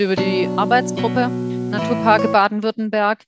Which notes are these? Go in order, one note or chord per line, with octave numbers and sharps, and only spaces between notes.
B2 F#3 D4
B2 F#3
A2 E3 E4
C#5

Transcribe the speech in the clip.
über die Arbeitsgruppe Naturparke Baden-Württemberg.